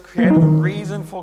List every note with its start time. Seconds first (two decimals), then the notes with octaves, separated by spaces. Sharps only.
0.18 A#3
0.24 F#3
0.30 D#4
0.36 E3
0.43 D#3